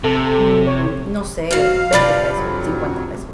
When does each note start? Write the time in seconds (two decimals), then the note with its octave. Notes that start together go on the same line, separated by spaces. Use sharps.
0.04 C3 A4
0.67 C#5
1.51 G#2 F#3 F5
1.93 G2 C3 F3 D5 B5 A6
2.35 F2 F#3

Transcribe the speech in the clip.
mm, no sé, 20 pesos, 50 pesos.